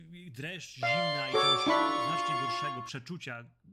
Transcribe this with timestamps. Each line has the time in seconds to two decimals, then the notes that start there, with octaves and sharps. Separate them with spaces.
0.83 D5 F5 C6
1.34 F#4 A4 C#5 D6
1.66 D4 E4 F4 B5 C#6